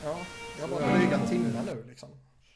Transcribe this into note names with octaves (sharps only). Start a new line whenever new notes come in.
A#4
C#3 F#3 G3 B3 D4
A#3